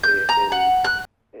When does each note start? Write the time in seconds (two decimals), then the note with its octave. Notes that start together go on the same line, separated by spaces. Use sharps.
0.03 G6
0.29 A#5
0.52 F#5
0.84 F#6